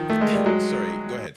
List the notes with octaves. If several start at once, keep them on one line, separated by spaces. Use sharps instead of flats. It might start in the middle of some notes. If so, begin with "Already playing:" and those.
Already playing: D#3 F3
A3
G#3
G3
F#3 G#3